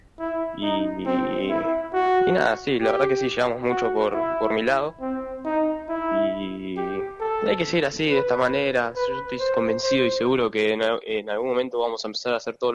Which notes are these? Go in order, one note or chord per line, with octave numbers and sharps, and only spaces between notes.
E4
D#4
C4
E4
F#4
G4
F#4
E4
C4
D#4
E4
G4
A4
B4
B4
C5
C5